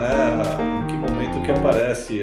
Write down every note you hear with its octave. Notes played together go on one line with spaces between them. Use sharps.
A#3 D#4
D#3
A#3 D#4
D#3
A#3 D#4
F2
D#3 F#3 C#4 F#4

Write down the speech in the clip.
né, em que momento que aparece